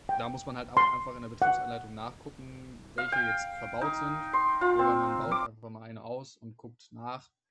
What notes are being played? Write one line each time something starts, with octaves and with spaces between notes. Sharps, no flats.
G5
C6
F#5
F5
G5
D#4
C6
F4
C4
D6